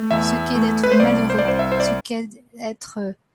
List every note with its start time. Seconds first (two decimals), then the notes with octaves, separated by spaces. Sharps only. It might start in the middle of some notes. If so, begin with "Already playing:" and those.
Already playing: A3
0.11 E2 E5
0.55 A3
0.83 B4
0.92 C5
1.00 C2 D5
1.30 C5
1.39 D5
1.45 C2 C5
1.59 E5
1.72 C5
1.80 D5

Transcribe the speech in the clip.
ce qu'est d'être malheureux, ce qu'est d'être euh,